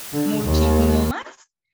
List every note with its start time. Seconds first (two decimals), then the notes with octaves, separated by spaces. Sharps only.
0.15 D3
0.44 D#2